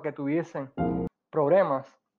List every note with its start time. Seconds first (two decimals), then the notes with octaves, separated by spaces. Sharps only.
0.77 C2 A#2 F3 G#3 C4 F5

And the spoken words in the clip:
que tuviesen problemas